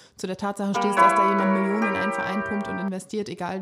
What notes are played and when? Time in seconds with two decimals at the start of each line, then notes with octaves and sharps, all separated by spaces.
0.74 G3 A#3
0.97 E4 B4 C#5
1.38 A#4 C#5
1.82 G4